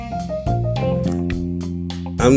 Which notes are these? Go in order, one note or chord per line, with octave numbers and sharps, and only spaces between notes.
F2 F5
D#5
F3 F5
D#5
F2 C5